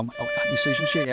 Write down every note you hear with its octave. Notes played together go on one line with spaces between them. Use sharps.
D5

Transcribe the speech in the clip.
uma, é, isso a gente é,